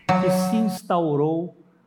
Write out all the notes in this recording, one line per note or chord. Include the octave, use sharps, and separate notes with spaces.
F#3